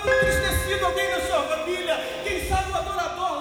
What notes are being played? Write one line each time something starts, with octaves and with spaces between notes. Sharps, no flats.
C5 G#6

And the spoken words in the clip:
entristecido alguém na sua família, quem sabe o adorador